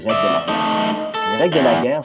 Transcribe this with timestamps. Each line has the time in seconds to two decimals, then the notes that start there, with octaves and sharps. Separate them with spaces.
0.10 D5 E5
0.48 A3 D#4
1.15 A4
1.52 E2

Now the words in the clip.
règles de la guerre. Les règles de la guerre,